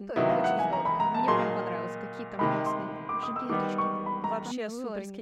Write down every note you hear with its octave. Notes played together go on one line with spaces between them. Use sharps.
C3 D#3 F#3 B3 E4 D#5
F5
F#5
G#5
A#5
B5
A#5
A5
A#2 F#3 A#3 D#4 G#4 C6
C3 D#3 G#3 B5
C6
D6
D#6
E6
D#3 G3 B3 D6
C#6
B5
A#5